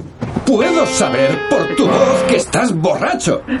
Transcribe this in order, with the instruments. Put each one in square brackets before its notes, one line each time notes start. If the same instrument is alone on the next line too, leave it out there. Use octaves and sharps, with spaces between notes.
[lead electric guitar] C4 C5 [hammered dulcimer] A4
[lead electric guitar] G#4
[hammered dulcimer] C3 C#5 D5 [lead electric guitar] F#3 A3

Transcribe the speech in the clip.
Puedo saber por tu voz que estás borracho.